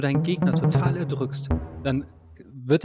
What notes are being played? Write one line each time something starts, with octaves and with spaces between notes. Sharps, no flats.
D#3
E3
F#3
E3
D#3
C#3
C#3
E2